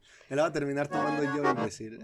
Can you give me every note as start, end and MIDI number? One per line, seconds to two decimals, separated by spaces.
0.92 1.04 44
0.92 1.04 49
0.92 1.04 58
0.92 1.04 66
0.92 1.04 73
1.04 1.19 58
1.04 1.19 61
1.04 1.19 80
1.22 1.36 50
1.22 1.36 62
1.22 1.36 73
1.43 1.51 61
1.43 1.51 63
1.43 1.51 66
1.43 1.51 67
1.43 1.51 70
1.55 1.65 47
1.55 1.65 51
1.55 1.65 55
1.55 1.65 57
1.55 1.65 58